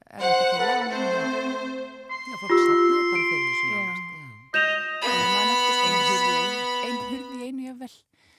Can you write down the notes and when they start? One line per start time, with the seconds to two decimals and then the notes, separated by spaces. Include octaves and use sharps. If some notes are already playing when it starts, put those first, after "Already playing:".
0.20 C5 F#5
0.59 A4 B4
0.90 A3 C4 C5
2.11 C6
2.50 F4 G4 E6
3.15 D7
4.54 D#5 G6 E7 F7
5.02 B3 B5